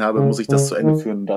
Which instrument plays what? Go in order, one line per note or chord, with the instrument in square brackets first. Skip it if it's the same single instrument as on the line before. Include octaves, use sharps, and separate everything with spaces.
[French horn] C#3
C#3
D#3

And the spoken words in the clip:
habe, muss ich das zu Ende führen. Da